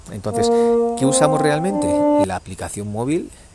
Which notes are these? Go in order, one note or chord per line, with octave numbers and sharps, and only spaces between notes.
A#3
C4
D4